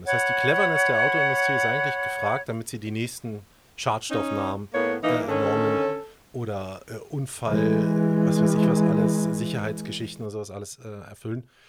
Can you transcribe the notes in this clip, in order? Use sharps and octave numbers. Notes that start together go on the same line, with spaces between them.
C#5 F#5 B5
C#4 D#4
A2 A#3 B3 C#5
E3 A#3 D#4
D3 D#3 C#4 A4
E3 G#3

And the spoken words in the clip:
Das heißt, die Cleverness der Autoindustrie ist eigentlich gefragt, damit sie die nächsten Schadstoffnormen äh, Normen oder äh, Unfall, äh, was weiß ich was alles, Sicherheitsgeschichten oder sowas alles äh, erfüllen.